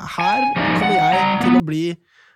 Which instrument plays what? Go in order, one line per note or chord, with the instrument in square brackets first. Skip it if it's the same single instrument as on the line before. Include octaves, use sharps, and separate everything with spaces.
[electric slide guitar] G#5
F3 G3 A#3 D4 D#4 D5
F#5
G3 A#5
A#3 B3